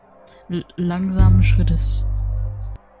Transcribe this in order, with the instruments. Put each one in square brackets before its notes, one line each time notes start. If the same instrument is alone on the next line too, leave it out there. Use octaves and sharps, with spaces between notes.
[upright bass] G1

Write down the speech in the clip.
L langsame Schrittes.